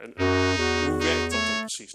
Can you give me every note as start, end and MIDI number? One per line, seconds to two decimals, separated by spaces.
0.20 0.55 42
0.20 0.86 63
0.20 0.51 66
0.57 1.52 40
0.57 1.25 66
1.00 1.26 63
1.32 1.65 57
1.32 1.60 73